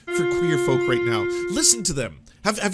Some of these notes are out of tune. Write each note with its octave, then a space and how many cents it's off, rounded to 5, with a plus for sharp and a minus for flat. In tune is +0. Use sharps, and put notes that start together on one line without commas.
F4 +10